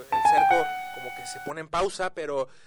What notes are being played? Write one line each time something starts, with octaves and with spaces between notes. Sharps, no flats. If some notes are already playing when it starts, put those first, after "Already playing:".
A5
G#5
G5
F#5